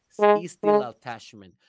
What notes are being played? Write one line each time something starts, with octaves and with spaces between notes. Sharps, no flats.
G#3
G#3